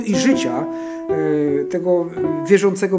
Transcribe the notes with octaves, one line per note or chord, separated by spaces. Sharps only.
C4
E4
G4
F#4
F#4
E4